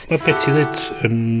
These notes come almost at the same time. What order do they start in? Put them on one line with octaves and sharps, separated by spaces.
E4 F#4 A4 G4